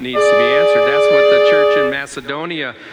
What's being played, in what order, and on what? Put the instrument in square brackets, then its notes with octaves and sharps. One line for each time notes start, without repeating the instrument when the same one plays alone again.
[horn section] G#4 D5